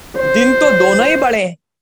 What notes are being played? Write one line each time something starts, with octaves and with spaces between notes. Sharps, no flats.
C5